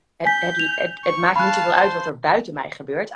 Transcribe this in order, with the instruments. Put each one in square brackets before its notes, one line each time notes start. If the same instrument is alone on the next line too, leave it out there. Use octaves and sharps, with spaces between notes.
[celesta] G#5 B6 [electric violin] G6
[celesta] F7
[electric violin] C#6
[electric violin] F5 A5 [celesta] B5 F#6
[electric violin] C5